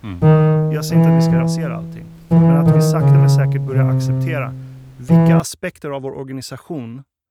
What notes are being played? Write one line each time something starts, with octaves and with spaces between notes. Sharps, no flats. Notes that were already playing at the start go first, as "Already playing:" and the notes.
D#3
E3
E3
D#3
C#3
C3
E3